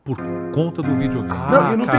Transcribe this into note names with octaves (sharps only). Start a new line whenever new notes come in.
G#2 F3 C4 F4
G#2 F3 C4 F4
F3 C4 F4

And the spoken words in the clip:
conta do videogame. Ah, Não, e não cara.